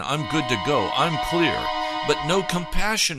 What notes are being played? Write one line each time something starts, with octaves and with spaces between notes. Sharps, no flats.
D#4 F#5 B5 C6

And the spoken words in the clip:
I'm good to go. I'm clear. But no compassion